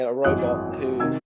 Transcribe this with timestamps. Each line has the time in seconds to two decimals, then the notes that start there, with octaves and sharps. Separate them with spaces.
0.24 G#1 F#2 E3 G#3 D#6 F#6
1.00 C3 D#3 E6 G#6